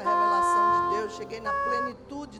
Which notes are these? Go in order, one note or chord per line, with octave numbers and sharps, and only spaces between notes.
F4
C#5